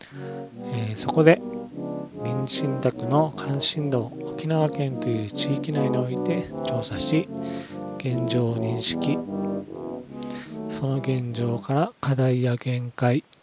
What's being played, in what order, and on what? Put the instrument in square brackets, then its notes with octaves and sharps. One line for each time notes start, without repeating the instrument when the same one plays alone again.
[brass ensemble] C#3 F#3 A#3
A#2 G3 B3
A1 G2 D#3 F#3 B3
B1 B2 G3 A#3
C#3 F3 G#3 B3 D4
F#2 D3 F3 G#3
F#1 F#2 D#3 G3 C4
B1 A2 F#3
G#1 F#2 D#3
F#1 F#2 C#3
C3 D#3 F#3 A#3
D2 C#3 F3 A#3
A#2 F#3 A#3 D#4
C#2 C#3 F#3 B3 D4
B1 B2 G#3
B2 F#3 B3 D4
D2 C3 E3
G2 D3 F3 A3 C4
F#2 C#3 F3 A3
G2 D3 F3 A#3 D4
A#2 F3 A3 C4 E4
A1 A2 F#3
E2 B2 G3
G1 G2 D#3 G3
F#1 E2 B2
C#2 B2 G#3 B3
D#2 D#3 F#3 A3
C2 C3 E3 G3
G2 E3 G3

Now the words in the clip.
えー、そこで民事信託の関心度を沖縄県という地域内において調査し現状を認識その現状から課題や限界